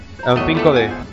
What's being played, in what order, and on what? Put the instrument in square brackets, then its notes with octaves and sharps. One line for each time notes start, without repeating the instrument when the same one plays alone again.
[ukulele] C5 A#5
[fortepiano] G#1 E2 [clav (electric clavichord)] A3 D#5 [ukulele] F#4 C#5
[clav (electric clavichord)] D3 A3 A4 [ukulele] E4 F4 B4
[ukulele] F4 F#5 [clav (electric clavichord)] G#5
[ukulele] G#4 C5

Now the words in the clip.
en 5D.